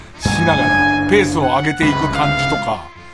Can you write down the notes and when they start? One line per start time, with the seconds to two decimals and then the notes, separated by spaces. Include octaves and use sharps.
0.25 A1 D2 G2 G#5
0.59 F#1 D4
1.43 F#5
1.82 C#2 G2 C3 B4
2.15 F5